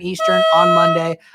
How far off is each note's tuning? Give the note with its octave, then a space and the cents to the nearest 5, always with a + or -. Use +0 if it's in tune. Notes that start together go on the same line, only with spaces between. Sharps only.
E5 -40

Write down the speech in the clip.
Eastern on Monday.